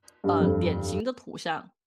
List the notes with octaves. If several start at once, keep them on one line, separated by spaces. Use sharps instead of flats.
G2
F2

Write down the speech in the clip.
嗯，典型的土象